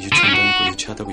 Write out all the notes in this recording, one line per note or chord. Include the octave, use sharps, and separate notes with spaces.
D3
F4
G3
C#4
F#4